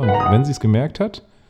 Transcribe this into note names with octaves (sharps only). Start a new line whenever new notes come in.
B4
F#5
A#5
D#6
F#5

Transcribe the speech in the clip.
Und wenn sie es gemerkt hat,